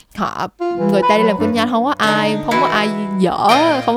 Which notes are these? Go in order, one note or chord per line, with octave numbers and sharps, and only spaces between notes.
F4
E3
B4
F#3
G2
D3 D#4
E3 E4 F#4
A#2 F4 D#5 G5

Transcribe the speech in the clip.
họ người ta đi làm kinh doanh không có ai không có ai dở không